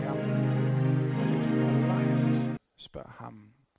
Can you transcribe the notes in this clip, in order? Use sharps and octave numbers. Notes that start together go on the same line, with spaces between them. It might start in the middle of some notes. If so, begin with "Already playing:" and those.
Already playing: C3 D#3 G#3
A#3 A#4
G#3 G#4
G4
C3 D#3 G#3 A#3 D#4 G#4